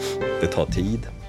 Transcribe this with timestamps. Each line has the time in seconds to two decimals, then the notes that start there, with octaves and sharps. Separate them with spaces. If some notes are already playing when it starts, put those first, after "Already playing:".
Already playing: C3 G3 G4
0.21 A4 C5